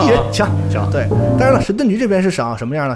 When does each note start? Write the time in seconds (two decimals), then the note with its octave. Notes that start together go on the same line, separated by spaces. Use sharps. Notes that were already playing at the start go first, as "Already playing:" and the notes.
Already playing: G#1 G#2 G3 C5
0.10 D5
0.28 C5
0.44 G1 G2 D#3
1.11 A#1 A#2 G3 G#4
1.19 D4
1.28 C4
1.35 D4